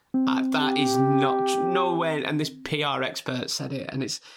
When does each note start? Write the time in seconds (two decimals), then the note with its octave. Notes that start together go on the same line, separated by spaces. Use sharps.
0.14 C4
0.60 G4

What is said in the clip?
Uh, that is not no way, and this PR expert said it, and it's